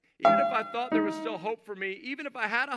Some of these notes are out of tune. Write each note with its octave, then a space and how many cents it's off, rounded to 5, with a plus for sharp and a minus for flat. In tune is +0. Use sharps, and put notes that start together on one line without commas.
F5 -45
D#4 +25